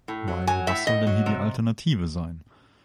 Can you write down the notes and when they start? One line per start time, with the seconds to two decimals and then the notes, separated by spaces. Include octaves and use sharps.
0.08 A2
0.28 F#3
0.47 F#3 G#5
0.67 A2 E5
0.86 A2 D#5
1.07 F#3
1.26 C3